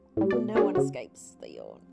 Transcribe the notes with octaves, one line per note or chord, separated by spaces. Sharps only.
A2 G3
B2 D5
A#3 D4 F#4 G#4 C#5 D5
C#3 F#4